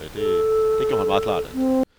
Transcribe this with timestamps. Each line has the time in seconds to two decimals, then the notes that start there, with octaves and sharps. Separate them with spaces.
0.16 A4
1.53 C4